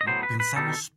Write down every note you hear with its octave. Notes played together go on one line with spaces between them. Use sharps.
D#5
A2 F#3 B3 C5
B4
B4
B2 G3 D#4 A4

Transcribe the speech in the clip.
¿no? Pensamos